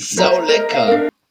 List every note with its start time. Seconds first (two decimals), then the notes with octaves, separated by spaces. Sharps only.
0.17 C5 E5 A#5
0.49 A#4 D#5
0.72 E5 F5
0.88 D4 A#4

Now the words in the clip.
sau lecker.